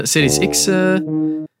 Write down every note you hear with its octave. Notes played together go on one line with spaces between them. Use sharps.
D2
D#3
D#3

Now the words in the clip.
Series X, Ja,